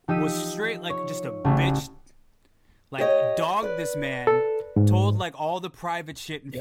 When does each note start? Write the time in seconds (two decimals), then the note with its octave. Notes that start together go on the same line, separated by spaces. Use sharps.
0.08 F3 D#4 G4 E6 B6 D#7
0.90 C#5
1.44 A1 A2 C#3 A3
2.98 G4 C#5 D#5
3.62 B4 D5
4.27 A4
4.76 G#2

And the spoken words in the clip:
was straight like just a bitch, like dogged this man. Told like all the private shit in Yep.